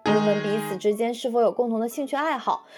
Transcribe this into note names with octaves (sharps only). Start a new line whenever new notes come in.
D#3 G#3 D#4 G#4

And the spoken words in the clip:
你们彼此之间是否有共同的兴趣爱好？